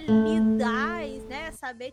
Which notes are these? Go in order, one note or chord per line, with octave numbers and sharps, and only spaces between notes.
A3